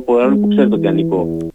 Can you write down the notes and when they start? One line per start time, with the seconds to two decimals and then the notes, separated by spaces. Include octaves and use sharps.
0.24 G#3
0.75 E3
1.15 E2